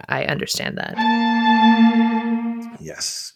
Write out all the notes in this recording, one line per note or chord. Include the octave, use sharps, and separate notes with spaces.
A#3 A5